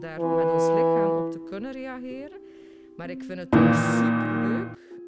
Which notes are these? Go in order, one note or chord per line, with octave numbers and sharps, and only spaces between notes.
E3
A#2 D#3 E3